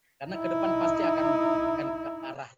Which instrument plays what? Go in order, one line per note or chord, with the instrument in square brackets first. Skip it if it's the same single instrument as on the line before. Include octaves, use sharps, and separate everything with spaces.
[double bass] D#4 E4